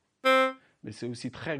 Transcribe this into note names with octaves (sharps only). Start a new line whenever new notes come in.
C4